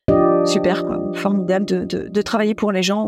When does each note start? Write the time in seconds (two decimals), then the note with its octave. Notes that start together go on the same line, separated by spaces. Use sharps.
0.08 F3 D4 F4 G4 D5 D#5